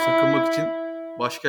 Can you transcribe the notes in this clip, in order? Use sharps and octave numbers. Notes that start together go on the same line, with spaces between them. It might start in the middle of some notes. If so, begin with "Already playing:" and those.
Already playing: E4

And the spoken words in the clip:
sakınmak için başka